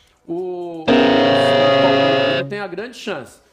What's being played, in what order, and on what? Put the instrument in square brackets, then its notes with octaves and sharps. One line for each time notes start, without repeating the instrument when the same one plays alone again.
[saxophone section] C#3 [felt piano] B3 C#4 A#4 [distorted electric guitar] C5 E5